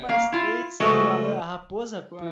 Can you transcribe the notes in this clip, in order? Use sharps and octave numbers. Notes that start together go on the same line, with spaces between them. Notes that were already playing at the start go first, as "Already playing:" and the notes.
A#3 F5
E4 F4
C#2 F3 G#3 A3 F#4 A4